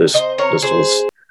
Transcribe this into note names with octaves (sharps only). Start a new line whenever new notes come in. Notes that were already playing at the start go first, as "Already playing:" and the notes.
Already playing: C3 C4
C5 D#5
A#4 C#5
G#4 C5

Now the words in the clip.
This this was